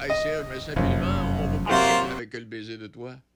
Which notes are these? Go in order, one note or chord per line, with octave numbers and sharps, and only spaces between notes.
D#5
F1 A#1 F#2
C3 F#3 A#3 F4 F#4 C5